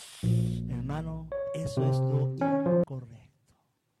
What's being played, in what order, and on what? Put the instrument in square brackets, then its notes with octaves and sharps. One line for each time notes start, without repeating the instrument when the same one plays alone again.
[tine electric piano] A#1
C#5
C3
C#4
F3